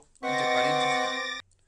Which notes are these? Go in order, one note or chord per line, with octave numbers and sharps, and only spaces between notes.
C4 B4 D#5 F#5 C#6 D6 A6 A#6